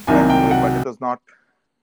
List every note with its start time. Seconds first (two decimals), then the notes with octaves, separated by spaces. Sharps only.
0.07 C2 C3 D#3 F#3 G#5
0.30 G5
0.51 F#5